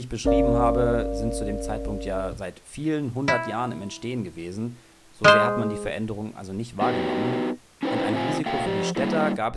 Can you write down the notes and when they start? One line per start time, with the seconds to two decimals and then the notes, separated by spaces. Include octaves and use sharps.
0.25 G1 C#4 A#4 D5 F5
3.28 E4
5.24 G#3 C5
6.82 B3 D#4 F#4 G4
7.83 C#4 D#4 E4 B4 C5 G5
8.12 E2 C3 C4 D4 F4 G#5
8.46 A3 A#3 F#4 F5 G5
8.66 F3 G4
8.96 G3 A#3 D4 E4 G#4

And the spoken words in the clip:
ich beschrieben habe, sind zu dem Zeitpunkt ja seit vielen hundert Jahren im Entstehen gewesen. So sehr hat man die Veränderung also nicht wahrgenommen. Und ein Risiko für die Städter gab